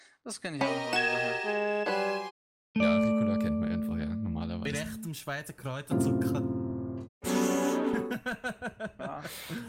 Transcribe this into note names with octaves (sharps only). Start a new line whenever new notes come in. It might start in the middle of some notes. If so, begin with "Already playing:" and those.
C#4 G4 A#4 D#5 B5
F#4 G#6 E7
G#3
F#3 G3 G4 B4 G#5 C6
A3 D5
F#2 A2 C3 F4
F#3 G3 B3 C#4 A4